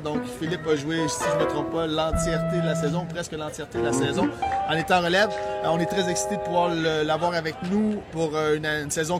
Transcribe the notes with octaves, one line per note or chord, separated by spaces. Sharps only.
B3
D#3 A#6
B4
F4 B4 C5 D5 D#5 A5
E4 F#4 C5
E3 E5
A#2
G5
G4 C5 D#5 G#5